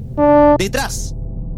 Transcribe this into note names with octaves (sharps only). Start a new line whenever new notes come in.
D4